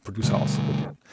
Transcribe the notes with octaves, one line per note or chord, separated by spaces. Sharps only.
B2 D3 G3 A3